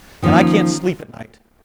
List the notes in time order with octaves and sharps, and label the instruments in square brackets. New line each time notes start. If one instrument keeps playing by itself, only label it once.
[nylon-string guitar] D#3 F3 A#3 C#4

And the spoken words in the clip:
and I can't sleep at night.